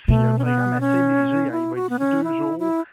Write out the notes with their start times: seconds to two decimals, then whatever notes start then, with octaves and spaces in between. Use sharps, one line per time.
0.08 B2 A3
0.38 C#4
0.44 B3
0.80 C#4
1.51 E4
1.75 F#4
1.89 B3
1.99 C#4
2.24 E4
2.59 E4